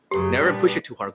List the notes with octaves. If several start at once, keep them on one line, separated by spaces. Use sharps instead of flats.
F#2 C#3 F#3 G4
A#2 G3 B3 D4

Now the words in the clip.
never push it too hard.